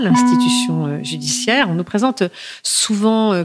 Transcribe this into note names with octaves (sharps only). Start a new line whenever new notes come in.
B3 B5